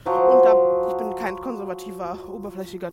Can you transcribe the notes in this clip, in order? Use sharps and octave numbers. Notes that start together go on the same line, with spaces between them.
F3 F#3 C5